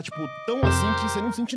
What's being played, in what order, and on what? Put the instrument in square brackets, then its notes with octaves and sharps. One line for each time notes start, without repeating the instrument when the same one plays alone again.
[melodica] D#5 D6
[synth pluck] F2 E7 [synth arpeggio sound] C3 [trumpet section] C4 G4 C5 [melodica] A#4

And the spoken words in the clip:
tipo, tão assim que você não sente